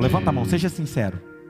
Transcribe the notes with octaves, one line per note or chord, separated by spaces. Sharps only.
F#2 A2 F#3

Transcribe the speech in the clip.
Levanta a mão, seja sincero.